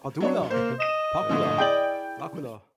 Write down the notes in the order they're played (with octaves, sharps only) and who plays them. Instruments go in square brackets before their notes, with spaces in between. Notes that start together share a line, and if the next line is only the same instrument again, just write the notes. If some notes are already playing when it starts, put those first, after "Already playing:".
[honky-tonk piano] F#3 D4 C#5
[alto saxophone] A#3 [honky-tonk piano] C5
[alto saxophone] D#5 [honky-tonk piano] D#7 E7
[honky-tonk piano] A2 D3 F3
[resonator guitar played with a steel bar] E4 G#4 D5 [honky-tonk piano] G5 G6 F#7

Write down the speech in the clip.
Padula? Pagula? Dracula?